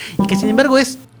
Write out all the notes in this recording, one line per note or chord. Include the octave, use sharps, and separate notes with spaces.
G3
G3
C4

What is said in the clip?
y que sin embargo es